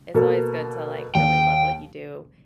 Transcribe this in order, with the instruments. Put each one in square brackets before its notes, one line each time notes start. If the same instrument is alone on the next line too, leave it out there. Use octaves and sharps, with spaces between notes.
[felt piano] B2 A#3 A4
[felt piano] D#2 [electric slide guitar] G5